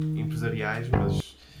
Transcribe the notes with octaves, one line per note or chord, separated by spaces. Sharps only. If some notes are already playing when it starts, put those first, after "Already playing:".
Already playing: D#3
G1 F2 D3